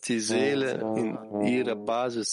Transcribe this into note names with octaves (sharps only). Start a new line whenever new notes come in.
A2
A2
G#2